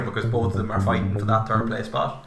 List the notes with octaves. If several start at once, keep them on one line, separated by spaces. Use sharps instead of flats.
A#2
G#2
G2
G2
G2
F#2
G2
G#2
A2
A2
A#2